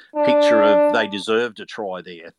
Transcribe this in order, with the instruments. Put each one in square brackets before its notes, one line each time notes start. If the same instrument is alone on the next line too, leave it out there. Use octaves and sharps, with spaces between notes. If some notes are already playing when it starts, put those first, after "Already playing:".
[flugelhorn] D4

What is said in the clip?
picture of they deserved a try there.